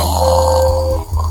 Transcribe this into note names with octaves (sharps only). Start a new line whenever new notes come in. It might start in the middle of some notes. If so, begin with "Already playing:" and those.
C5